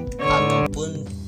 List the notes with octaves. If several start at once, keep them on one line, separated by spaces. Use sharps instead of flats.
D3 C#5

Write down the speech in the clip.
ataupun